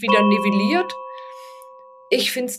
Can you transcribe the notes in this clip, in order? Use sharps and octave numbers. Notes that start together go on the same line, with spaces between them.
C5 B5 C#6 E7 G7